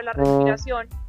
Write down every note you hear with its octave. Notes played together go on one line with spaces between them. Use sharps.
C#3